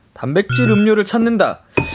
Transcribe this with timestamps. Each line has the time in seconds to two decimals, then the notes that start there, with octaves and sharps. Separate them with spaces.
0.49 B2 F6 F#6 E7